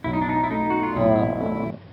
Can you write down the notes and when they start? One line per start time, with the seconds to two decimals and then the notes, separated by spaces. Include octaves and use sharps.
0.04 B1 E4
0.13 D#4
0.22 D4
0.29 D#4
0.43 E4
0.50 A3 D#4
0.70 F#4
0.83 F4
0.96 B1 E4
1.41 A3 E4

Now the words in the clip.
Euh,